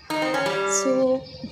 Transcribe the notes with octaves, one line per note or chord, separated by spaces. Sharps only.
D#4
C4
C#4
G3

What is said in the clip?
So